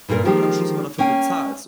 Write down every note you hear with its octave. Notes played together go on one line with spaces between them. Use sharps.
G2 A#2 F4 A4 A#4
D#3 F3 G#3 A#3 G4
A#3 C#4 F5 G5 G#5